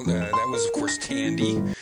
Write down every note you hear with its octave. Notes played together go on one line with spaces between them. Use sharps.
F2
E7
C6
A#4
D4
A#6
C#4
E3
A2
G1